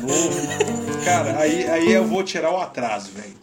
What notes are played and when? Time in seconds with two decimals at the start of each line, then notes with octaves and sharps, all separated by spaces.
0.09 F3
0.28 D3
0.47 G2
0.67 A#3
0.87 D3
1.07 A2
1.27 E4
1.47 B3
1.67 E4
1.86 A3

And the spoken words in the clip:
novo. Cara, aí, aí eu vou tirar o atraso, velho.